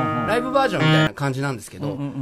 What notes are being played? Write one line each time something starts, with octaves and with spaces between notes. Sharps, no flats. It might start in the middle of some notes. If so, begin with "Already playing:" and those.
Already playing: D#3
D#3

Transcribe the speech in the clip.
ライブバージョンみたいな感じなんですけど、